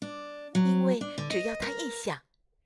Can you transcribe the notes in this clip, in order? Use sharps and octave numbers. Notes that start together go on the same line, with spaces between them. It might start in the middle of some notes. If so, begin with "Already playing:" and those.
D4
F#3
D4
D3
D#5
A#4